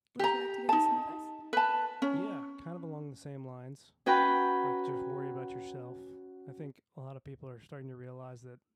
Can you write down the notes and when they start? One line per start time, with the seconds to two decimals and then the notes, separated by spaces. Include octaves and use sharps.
0.19 G4 A#5
0.69 D#4 A5
1.53 B4 A5
2.02 C#4
4.06 C#4 F#4 B4 G5 A#5 B5